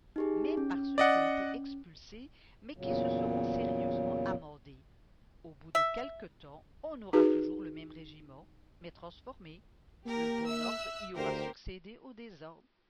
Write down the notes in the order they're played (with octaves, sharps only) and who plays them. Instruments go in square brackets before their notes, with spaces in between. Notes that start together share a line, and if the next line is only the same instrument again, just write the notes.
[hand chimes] D#4 G4 G#4
C#4
[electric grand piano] D5 D#5 F#5
[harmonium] E2 A#2 C#3 F#3
[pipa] E5
[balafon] D#4 F#4 G#4 B4
[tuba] A#3 [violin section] G4 A#4
[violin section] E5 E6 F#6
[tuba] D2 [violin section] G4 A#4 C5